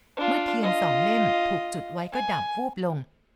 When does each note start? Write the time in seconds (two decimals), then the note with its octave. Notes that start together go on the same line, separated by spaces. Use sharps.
0.17 D4 F4
0.63 F4 D#5
2.12 G#5